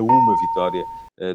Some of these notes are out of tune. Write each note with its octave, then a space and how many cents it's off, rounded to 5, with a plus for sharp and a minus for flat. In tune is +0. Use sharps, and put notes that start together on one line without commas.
A#5 -35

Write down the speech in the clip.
uma vitória eh,